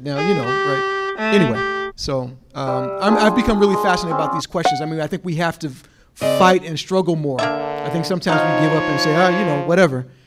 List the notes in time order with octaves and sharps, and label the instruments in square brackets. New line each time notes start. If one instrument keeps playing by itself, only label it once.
[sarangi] G#4
G4
A3
G4
[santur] G3 E5
D4 F4 G#4
G#4 D#5 C6
C4 C#4 C5 D5
[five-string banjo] F#5
[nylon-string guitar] C#3 D#5 [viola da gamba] C4 D5
[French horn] D3 [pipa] A#3 D4 E5
[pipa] B2 F5 [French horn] F3 [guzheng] D#4 [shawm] C#5